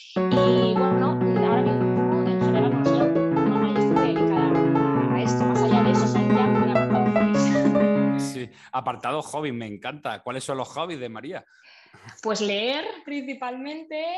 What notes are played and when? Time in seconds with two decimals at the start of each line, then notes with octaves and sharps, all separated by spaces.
0.16 F#3 C#5
0.32 B2 C#5
0.46 F#3
0.56 C#5
0.62 F#3
0.76 F#3 A4
0.91 B2
1.06 B2
1.21 F#3
1.36 F#3 G#4
1.52 B2
1.66 B2
1.81 F#3
1.97 B2
2.12 F#3
2.26 F#3
2.41 B2
2.55 C#3 G#4
2.71 C#3
2.86 E3 C#5
3.00 E3 D5
3.15 E3 C#5
3.31 C#3 A4
3.46 G#3
3.55 A4
3.61 G#3
3.76 C#3 G#4
3.91 E3
3.96 A4
4.06 E3
4.16 G#4
4.20 E3
4.36 C#3 A4
4.51 E3 G#4
4.65 C#3
4.75 C#3 A4
4.95 B2
5.10 B2
5.25 B2
5.40 B2
5.55 B2 G#4
5.71 G#3 A4
5.85 B2
5.95 A4
6.00 B2
6.15 G#3 G#4
6.30 G#3
6.35 A4
6.46 B2
6.55 A4
6.60 B2
6.75 B2 E5
6.90 G#3 F#5
7.06 G#3
7.16 E5
7.20 G#3
7.34 C#3 C#5
7.50 C#3
7.55 D5
7.65 G#3
7.75 D5
7.80 G#3
7.95 C#3